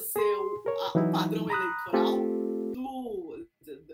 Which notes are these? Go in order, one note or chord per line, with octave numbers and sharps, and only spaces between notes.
G#4 C6
A#4 C#5
E3 F#3 D#4 E4
A#5 B5 D#6 F#6
A3 C4 F4 G4 A4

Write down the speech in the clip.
ser o, a, o padrão eleitoral do,